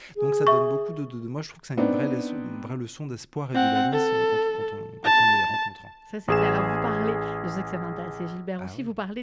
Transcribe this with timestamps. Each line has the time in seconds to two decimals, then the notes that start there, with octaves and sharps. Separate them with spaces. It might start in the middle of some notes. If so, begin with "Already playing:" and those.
0.16 G#4
0.47 E5 C#6
1.77 B3 C4 D4 D#4
3.54 C4 F#5
3.92 A4
5.05 A5
6.28 A1 G#4 E7